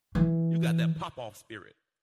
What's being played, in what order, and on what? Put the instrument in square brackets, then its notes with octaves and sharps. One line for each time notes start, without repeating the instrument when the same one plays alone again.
[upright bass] E3